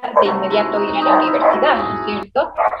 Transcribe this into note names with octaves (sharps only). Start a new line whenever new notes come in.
C3 D#3 F#3 A3 F#4
E4
D#4
D#4
E4
F#4
G#4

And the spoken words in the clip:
de inmediato ir a la universidad, ¿no es cierto?